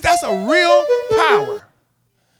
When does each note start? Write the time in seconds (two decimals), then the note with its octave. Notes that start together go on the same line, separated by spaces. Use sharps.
0.07 F5
0.27 E5
0.48 D#5
0.69 D5
0.88 B4
1.09 A4
1.29 G#4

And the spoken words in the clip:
that's a real power.